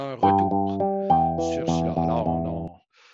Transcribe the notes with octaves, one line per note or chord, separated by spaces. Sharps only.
G2 G5
G2
G3
E2 G5
E3
E2
E2
E2